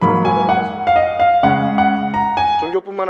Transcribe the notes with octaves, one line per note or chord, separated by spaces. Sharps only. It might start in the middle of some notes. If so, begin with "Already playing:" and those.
G#2 F#3 A#3 B5
G#5
F#5
F5
D#5
F5
C#3 G#3 C#4 F#5
F#5
A#5
G#5